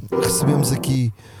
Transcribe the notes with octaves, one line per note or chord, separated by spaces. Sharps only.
F3 C4 G4 A#4 B4
D#3 E3 F#3 A3 B3 C4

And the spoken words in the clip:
recebemos aqui